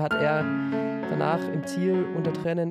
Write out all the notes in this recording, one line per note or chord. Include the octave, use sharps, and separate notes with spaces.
A3 F6
C#3
A3
F#3
C#4
C#4
F#3
D#3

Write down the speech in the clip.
hat er danach im Ziel unter Tränen